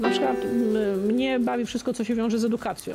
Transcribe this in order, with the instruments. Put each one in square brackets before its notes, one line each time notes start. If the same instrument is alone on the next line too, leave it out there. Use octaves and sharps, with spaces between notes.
[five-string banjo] G3 B3 F#4 G4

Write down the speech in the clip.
Na przykład mnie bawi wszystko, co się wiąże z edukacją.